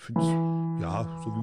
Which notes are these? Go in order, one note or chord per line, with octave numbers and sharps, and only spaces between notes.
E3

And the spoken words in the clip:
find's, ja, so wie